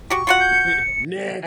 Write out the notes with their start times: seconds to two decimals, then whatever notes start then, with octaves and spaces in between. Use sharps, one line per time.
0.10 F#4 G4 C#6
0.27 F4 F#4 F#5 C#7
0.40 G6